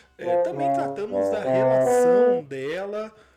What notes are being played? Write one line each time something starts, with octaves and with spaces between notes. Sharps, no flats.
F3
C#3
G2
C3
B3